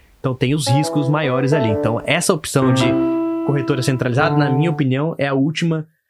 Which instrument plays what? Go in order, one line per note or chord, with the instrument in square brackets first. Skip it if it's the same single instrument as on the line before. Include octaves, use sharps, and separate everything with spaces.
[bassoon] C#4
E3
B3
A3
D3
[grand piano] C3
E4
D3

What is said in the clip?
Então tem os riscos maiores ali. Então essa opção de corretora centralizada, na minha opinião, é a última